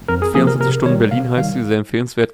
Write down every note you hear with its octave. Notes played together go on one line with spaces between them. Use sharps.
F2 A#4
G#4
C3 F3 A#3 G#4
A#4
C3 A#4
D#3 G3 C#5
C3 F5
D#3 G3 F5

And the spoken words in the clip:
24 Stunden Berlin heißt sie, sehr empfehlenswert.